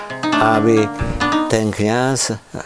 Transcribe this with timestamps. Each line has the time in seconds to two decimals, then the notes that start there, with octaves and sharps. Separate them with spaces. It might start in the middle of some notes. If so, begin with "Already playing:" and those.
Already playing: G#3
0.10 C3
0.23 D#4
0.32 A3 D4
0.54 D3
0.77 A#3
0.99 A#2
1.20 B3 D4
1.32 D#4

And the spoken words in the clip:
aby ten kňaz eh,